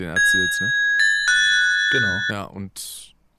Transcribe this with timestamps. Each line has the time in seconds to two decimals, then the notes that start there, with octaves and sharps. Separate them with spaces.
0.16 G#6
1.00 A6
1.28 F#6